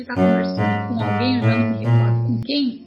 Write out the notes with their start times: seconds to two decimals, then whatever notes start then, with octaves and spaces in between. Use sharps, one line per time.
0.17 F#2
0.57 G#2
1.00 G#2
1.41 A2
1.84 A#2